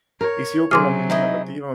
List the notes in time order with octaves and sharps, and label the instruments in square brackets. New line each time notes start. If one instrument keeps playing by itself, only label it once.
[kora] A#4 [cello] C#5
[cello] C3 F#3 [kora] G#4 [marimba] C6 D6 F6
[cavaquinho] D#4 E4 D#5